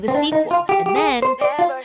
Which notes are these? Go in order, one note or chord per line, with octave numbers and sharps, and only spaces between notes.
C4
D4
D#4
F4
G4
G4
G#4
C5
D5
F4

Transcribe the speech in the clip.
the sequel. And then. Never